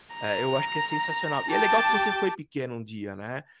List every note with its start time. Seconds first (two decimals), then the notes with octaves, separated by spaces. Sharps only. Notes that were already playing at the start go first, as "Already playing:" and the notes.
0.15 A#5
1.51 G4 A5